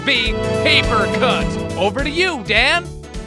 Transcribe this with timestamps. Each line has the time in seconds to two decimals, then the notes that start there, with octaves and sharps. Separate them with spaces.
0.24 G1 G2 E3 A3 B4 E5